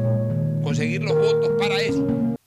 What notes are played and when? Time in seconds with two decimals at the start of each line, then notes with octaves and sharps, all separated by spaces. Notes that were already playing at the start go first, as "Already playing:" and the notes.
Already playing: A#2 G#3 C#5
0.30 D#3
0.70 A#3
1.09 D#3 A#4
1.50 G#3
1.89 C3 C#4
2.09 A#3